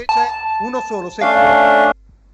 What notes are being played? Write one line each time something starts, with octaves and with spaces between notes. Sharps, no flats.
A5
A3 C#4 D4 F5